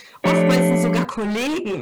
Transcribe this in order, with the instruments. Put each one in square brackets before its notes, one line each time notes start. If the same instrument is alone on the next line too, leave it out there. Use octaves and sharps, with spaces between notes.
[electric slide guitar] F3 A3 D4 G4 C#5